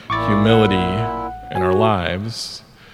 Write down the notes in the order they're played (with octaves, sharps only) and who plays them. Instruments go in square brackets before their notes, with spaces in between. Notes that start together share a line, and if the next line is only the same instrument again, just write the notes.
[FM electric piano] A1 [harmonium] A#2 E4 [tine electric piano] C#6 D6 A6
[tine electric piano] F#5
[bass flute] F#4 [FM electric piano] G#5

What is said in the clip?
humility in our lives.